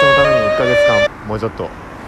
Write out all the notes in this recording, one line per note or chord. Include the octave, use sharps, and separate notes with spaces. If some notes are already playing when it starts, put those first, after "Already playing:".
Already playing: C#5
D#5
D5